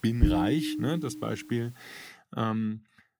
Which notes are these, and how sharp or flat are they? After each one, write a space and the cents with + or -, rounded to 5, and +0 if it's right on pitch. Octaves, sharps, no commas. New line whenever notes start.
D#4 -30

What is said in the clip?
bin reich, ne, das Beispiel, ähm,